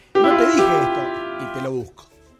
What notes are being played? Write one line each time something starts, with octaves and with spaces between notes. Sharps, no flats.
G4
E4
F4
G4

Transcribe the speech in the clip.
no te dije esto, y te lo busco.